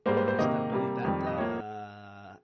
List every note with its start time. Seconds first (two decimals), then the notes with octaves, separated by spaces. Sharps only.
0.06 G#2 G3 A#3 C5
0.17 C5
0.28 C5
0.39 C3 D#3 A#3 D#5
0.72 C3 G3 A#3
1.04 F2 D#3 G3
1.26 D#5
1.38 F3 A#3 C#5